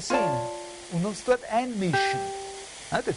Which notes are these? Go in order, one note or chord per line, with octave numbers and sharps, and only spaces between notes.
F4 C#5 D5 A5
G4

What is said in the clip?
sind und uns dort einmischen. Die